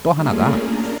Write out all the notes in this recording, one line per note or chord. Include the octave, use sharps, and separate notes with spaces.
G3 A3 A#3 C#4 F4 G#4
D4 A#4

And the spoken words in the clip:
또 하나가